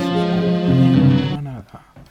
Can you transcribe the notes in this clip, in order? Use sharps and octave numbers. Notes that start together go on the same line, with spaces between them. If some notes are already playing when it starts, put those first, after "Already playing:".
Already playing: F3 C#4
G#3
G#3
C3
G2 C#3
F#3